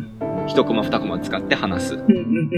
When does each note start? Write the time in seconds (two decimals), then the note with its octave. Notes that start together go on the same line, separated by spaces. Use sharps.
0.21 G1 G2 D3 G3 E4 A4
0.38 E4 A4
0.55 D4
0.71 C4
1.22 A1 G2 E3
1.72 C4
1.89 C4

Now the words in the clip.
一コマ二コマ使って話すっ